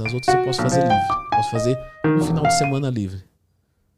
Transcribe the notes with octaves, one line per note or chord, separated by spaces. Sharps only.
D7
F#4
B1
F3
G5
D6
G#5
D#5
D#3
E1
F5
D#7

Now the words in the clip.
As outras eu posso fazer livre. Posso fazer um final de semana livre.